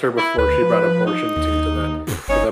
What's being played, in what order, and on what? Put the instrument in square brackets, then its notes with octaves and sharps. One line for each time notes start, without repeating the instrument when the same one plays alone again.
[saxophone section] E4
[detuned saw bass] D2 [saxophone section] B4
[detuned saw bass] F3
[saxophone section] D#4
[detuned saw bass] D#2
[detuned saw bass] G1 [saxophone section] C#4 D#4 C#5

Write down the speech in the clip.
her before she brought abortion to to that to the